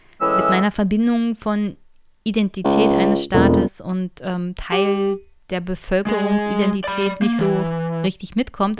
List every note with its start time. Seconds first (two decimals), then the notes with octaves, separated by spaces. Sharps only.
0.21 A2 E3 G#3 C#4 E6
2.64 C#2
3.34 E1 F2
4.72 G4
6.07 G#3 G#4
6.84 D5 B5
7.22 A#3
7.39 E3